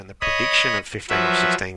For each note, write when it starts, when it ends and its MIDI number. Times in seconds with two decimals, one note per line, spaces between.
0.21 0.78 73
0.21 0.78 75
0.21 0.78 83
0.21 0.78 87
1.09 1.55 53
1.09 1.55 54
1.09 1.55 71
1.09 1.55 76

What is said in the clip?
and the prediction of 15 or 16